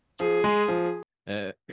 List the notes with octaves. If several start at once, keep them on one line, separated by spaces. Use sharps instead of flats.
F3 G#4
G#3
F3